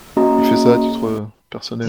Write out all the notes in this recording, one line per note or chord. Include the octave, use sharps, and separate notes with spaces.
A#3 C#4 F#4 G#4 D#5 A#5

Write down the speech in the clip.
Il fait ça à titre personnel.